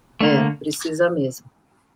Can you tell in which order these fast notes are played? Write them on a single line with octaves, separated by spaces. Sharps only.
A3 A#3 D3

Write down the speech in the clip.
é, precisa mesmo.